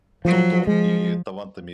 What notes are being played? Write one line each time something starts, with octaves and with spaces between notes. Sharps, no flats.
F3 F#3
F3 G#3